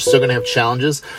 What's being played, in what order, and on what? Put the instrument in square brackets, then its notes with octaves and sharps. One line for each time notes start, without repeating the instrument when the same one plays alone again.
[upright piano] B4